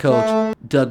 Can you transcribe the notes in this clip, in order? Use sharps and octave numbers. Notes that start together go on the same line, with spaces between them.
A3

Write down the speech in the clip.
coach Doug